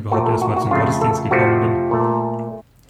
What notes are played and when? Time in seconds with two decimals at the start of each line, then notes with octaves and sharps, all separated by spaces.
0.11 A#2 A3 F#4
0.26 A4
0.42 F#4
0.56 F#4
0.71 F2 C#3 A3 F4
1.01 A4
1.31 F2 C3 F3 A3 F#4
1.91 A#2 A3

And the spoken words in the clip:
überhaupt erstmal zum Gottesdienst gekommen bin.